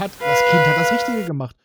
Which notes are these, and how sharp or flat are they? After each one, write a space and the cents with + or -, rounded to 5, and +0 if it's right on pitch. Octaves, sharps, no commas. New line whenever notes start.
B4 -15 F5 +0